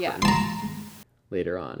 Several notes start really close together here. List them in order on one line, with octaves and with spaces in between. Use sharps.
C6 A5 A#5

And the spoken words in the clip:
Yeah. Mm-hmm. pertinent later on.